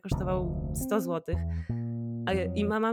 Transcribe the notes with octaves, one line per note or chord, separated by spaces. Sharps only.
F1 D2 C3
C4
E2
A#2
F2 F#3